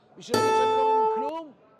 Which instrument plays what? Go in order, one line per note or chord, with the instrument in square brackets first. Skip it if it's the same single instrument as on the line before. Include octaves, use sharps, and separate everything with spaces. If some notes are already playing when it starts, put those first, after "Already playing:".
[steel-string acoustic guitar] A4